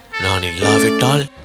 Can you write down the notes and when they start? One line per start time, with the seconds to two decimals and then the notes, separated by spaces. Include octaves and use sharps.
0.13 A4
0.62 A3 C#4 D5